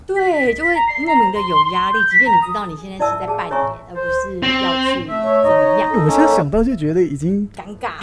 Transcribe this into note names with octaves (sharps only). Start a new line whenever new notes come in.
B6
B6
A#5
C7
A#5
C6
C6
G6
B6
A#5
D#6
E4 D5 E5 A5 E6
G#4 A5
C#5 E5 G#5 A#5 C#6
C5
C4
A3 E5
C#5
D#4 D#5
A4
A#3 C#4 D#4